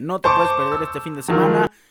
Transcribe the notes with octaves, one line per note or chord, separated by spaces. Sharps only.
C5 A5 C#6 D6
E6
D#3 F3 F#3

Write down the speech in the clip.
no te puedes perder este fin de semana.